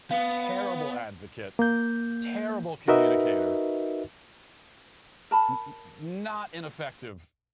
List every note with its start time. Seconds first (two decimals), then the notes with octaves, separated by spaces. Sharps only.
0.11 B3 F5
1.59 A#3 G6
2.88 D#4 F#4 A#4 B4 D#5 E5
5.31 A#4 A5 B5